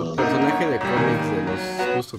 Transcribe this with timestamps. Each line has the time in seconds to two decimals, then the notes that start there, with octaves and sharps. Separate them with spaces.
0.18 F#2 D3 A#3 D#4
0.50 C#5
0.81 A#2 G3
0.97 D#3 A#3 G#5
1.47 F#3
1.79 F#3 B3 F#4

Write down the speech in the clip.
como personaje de cómics de los justo